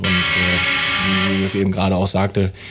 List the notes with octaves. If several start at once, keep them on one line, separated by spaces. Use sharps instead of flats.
G3 C#4